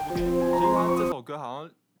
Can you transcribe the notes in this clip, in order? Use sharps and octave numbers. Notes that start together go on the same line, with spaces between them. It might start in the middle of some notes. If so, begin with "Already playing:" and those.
Already playing: G5
F3
C4
F3 G#5
C4 A#5
C6
F3 C#6
C4 C#6
D#6